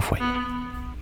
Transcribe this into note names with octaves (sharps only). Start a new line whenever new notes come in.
B3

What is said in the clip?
foyer.